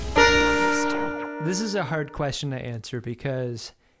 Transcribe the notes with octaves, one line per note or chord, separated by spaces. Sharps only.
D4 A#4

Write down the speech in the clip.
Mister. This is a hard question to answer because